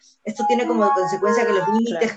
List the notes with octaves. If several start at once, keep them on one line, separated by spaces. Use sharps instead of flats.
G#5
E4 F5
G#5 C#6
F#4 G#5
A#4 C6 F#6 G#6
A5 D6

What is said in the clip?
Esto tiene como consecuencia que los límites claro.